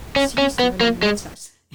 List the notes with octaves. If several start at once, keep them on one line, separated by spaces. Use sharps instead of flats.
C#4
C#4
B3
A#3
G#3